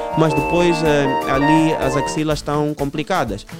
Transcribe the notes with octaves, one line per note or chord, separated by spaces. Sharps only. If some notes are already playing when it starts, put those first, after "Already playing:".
Already playing: D#3 A#3 D4
A#5
D#2 A5
D#3 A#3 D4
D#2 A#5
D6
D#3 A#3 D4 A#5
A#5
D#2 A5
C6
A#5